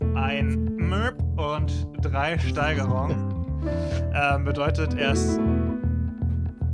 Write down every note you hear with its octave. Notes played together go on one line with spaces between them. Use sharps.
A3
D3
D3
C3
C4
E4
D4
D4
B3
A3
E4
F#4
E4
A3
B3
B3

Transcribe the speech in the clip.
Ein Möb und drei Steigerungen. ähm, bedeutet, er ist